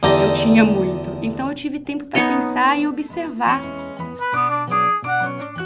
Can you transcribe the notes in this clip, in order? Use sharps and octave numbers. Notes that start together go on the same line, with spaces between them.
E2 D3 D#4 G4 D#5
B3 D#4 C#5 D#5
B4
B3
D4
G#4
F#5